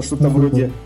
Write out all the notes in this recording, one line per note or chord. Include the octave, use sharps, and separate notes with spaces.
D3
C#3
B2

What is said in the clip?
что-то вроде